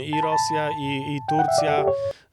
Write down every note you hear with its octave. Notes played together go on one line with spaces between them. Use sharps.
A5
B5
A5
G5
F#5
E5
D5
A4
G4
C#5